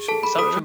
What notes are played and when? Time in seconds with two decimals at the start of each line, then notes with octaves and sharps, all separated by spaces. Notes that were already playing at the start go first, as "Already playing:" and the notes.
Already playing: G#4
0.08 A4 A5
0.23 B5
0.39 A4 D#6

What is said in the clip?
się wydaje. Całkiem